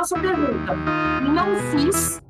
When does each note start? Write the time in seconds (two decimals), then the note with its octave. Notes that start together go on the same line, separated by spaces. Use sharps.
0.15 D#2 E4
0.33 D#2 E4
0.52 D#2
0.69 D#2
0.86 D#3 D#4 F4
1.05 D#2
1.22 D#2
1.40 G#3
1.59 B2
1.76 E2
1.94 E2 E4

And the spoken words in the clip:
a sua pergunta, não fiz